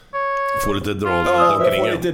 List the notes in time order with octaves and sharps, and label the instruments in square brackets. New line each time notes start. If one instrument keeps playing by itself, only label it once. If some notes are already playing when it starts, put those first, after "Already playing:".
[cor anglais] C#5
F4
[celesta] D5 D#6 E6
[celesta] B4 C5 D5 [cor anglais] E5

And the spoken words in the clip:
Få lite drag Ja, runt men få lite ja.